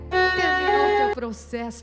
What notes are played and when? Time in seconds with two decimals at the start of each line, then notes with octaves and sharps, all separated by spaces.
0.12 F#4
0.39 F#4
0.68 G#4